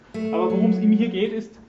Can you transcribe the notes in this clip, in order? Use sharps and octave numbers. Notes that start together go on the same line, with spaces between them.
A3
F#3